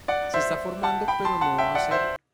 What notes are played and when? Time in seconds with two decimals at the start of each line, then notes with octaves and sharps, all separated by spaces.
0.08 D5 F#5
0.34 C5 E5
0.83 F#5 A5
1.08 G5 B5
1.25 A5 C6
1.41 F#5 A5
1.58 E5 G5
1.75 D5 F#5
1.91 C5 E5